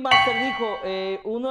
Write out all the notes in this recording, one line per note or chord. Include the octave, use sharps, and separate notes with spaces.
G5 C#6 B6 C#7 F#7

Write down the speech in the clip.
Master dijo, eh, uno